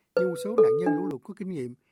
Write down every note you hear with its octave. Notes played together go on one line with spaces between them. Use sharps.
B4
A4
D4